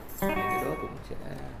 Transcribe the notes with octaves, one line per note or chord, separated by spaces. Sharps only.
G3
D#4
F#4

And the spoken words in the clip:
những cái đó cũng sẽ